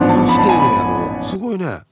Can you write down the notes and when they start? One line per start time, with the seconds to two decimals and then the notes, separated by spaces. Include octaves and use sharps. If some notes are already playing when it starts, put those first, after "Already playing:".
Already playing: A1 G#2 F3 B3 D4 C6
0.09 A5
0.29 B5
0.39 A5
0.49 G#5
0.59 B5